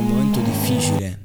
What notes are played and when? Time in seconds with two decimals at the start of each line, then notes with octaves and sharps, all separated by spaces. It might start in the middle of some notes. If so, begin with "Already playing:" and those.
Already playing: G#3
0.33 G#2 D#3 A#3
0.47 C#4
0.61 B3
0.76 D#3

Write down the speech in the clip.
un momento difficile